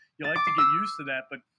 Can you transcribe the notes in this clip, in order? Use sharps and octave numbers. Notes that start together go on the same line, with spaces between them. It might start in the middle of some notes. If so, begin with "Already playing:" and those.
A6
D6
C7
E6